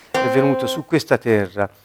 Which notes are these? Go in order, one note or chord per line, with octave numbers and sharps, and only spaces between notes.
C4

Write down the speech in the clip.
è venuto su questa terra